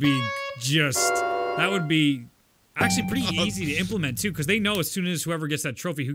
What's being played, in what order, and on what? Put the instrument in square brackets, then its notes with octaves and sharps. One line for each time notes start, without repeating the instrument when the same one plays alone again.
[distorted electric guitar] C#5
[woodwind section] C#2 G2 F#4 F5
[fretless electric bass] A1 G2 F#3 [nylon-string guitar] G5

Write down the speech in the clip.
be just that would be actually pretty Oh. easy to implement too, because they know as soon as whoever gets that trophy, who